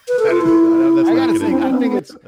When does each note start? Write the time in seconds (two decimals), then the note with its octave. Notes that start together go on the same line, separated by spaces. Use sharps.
0.08 B4
0.19 A4
0.30 F4
0.42 E4
1.40 D4
1.51 C4
1.62 C4
1.72 B3
1.83 B3